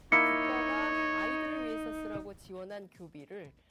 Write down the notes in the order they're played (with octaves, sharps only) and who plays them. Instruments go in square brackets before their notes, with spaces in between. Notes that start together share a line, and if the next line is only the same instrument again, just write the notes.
[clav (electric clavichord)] A#3 E4 [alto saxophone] D#4 [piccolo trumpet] C#5 [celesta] C#7